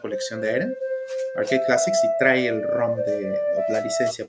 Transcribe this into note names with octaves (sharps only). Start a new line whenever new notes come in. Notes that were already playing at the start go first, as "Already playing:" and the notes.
C5
C5
E5
D5
D5
C5
D5
E5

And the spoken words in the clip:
colección de Eren, Arcade Classics, y trae el ROM de, la licencia,